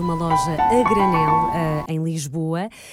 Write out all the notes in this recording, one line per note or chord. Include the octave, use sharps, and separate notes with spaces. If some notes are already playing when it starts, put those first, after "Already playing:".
Already playing: B5
G5 B5
F#5 A5
A5 C#6
G5 B5
A5 C#6
A5 C#6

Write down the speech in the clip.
uma loja a granel uh, em Lisboa.